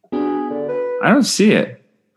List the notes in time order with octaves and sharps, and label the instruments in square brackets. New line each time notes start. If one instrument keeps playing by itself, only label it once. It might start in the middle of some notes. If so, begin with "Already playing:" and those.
[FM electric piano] B3 D4 F#4 [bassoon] G#4
[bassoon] D3
B4